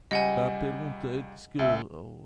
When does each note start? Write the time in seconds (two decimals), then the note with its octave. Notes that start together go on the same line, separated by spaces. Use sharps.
0.11 C#2 G3 D#5 F#5 G#5
1.59 C#2 E5